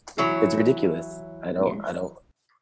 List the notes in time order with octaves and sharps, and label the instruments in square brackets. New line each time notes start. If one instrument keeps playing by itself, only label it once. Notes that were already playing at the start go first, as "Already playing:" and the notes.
[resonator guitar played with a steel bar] E3 F#3 E4 C#5